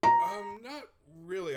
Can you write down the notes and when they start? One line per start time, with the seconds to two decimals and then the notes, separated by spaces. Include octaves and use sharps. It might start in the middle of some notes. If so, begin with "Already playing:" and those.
0.03 A#5